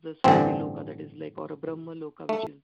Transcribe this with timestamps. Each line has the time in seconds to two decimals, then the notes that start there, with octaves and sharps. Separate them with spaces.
0.24 A1 G2 D3 C4
2.29 A3